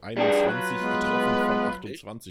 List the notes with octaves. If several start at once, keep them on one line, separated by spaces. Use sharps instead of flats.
G3 D4 G#4
F#3 F4 B4
G#3 B3